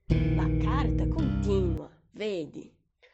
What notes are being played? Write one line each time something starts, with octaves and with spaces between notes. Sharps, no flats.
A#1 D#2 D#3 E3
C2 G2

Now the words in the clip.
La carta continua, vedi.